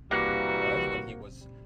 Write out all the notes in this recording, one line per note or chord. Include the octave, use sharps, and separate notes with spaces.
C3 E3 G3 A#3 F#4 F#6